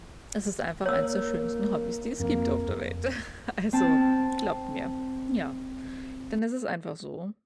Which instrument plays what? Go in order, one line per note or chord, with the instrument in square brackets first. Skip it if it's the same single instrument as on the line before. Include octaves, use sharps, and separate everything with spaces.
[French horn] A#3 [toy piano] C#5 E6
[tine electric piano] F2 [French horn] A#3
[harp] C4 A5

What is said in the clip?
Es ist einfach eins der schönsten Hobbys, die es gibt auf der Welt. Also glaubt mir. Ja, ist es einfach so.